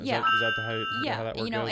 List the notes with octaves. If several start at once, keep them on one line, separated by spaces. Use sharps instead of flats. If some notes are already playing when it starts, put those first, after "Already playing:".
E6 G6 F7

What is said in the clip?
Is Yeah. that is that the how, yeah how that you know goes?